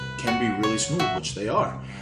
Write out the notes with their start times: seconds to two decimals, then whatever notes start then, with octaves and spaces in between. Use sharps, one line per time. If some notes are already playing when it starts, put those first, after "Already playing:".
Already playing: B4
0.27 F#4 F#5
0.63 C#5
0.99 F#4 E5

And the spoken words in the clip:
can be really smooth which they are